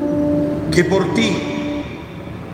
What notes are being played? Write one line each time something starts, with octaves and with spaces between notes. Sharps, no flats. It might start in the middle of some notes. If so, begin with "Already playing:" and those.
Already playing: A#2 F3 D4
F2 C3 D#3 D#4
D4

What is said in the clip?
que por ti